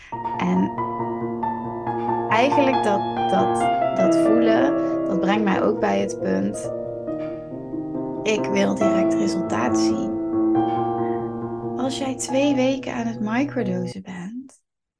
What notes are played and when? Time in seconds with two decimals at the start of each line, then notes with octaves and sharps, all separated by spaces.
0.12 A#2 A#5
0.25 A#5
0.34 A#2 A5
0.56 A#2 A#5
0.77 A#2 B5
0.99 A#2 A#5
1.21 A#2
1.43 A#2 A5
1.64 A#2
1.86 A#2 G#5
2.08 A#2 A5
2.29 A#2 A#5
2.51 A#2 A5
2.73 A#2 G#5
2.94 A#2
3.17 A#2 G5
3.38 A#2
3.60 C3 F5
3.81 C3 E5
3.98 E5
4.04 E3 D#5
4.25 E3 D5
4.47 C3 D5
4.59 C#5
4.69 E3 D5
4.90 C3 D#5
5.12 E3 B4
5.33 A#2 A#4
5.55 A#2 B4
5.77 A#2 A#4
5.99 A#2 B4
6.20 A#2 C5
6.42 A#2
6.54 D#5
6.64 A#2 D5
6.85 A#2
7.07 D#3 D#5
7.29 D#3
7.51 C3
7.73 D#3
7.95 C3
8.16 C3
8.38 C3
8.59 C3
8.81 A2 E5
9.03 E3
9.24 E3
9.47 A2
9.68 A2
9.90 A2
10.11 A2
10.33 A2
10.55 A#2 G5
10.77 A#2
10.98 A#2
11.20 A#2
11.42 A#2
11.63 A#2
11.85 A#2
12.07 A#2
12.28 B2 G#5
12.50 B2
12.72 B2
12.94 B2
13.15 B2
13.37 B2
13.58 B2